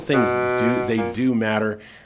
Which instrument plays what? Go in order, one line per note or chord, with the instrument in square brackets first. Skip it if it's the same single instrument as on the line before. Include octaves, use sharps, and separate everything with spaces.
[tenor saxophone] B2
A#2